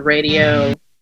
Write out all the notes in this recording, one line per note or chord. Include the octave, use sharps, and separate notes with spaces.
G3
A#2
A#2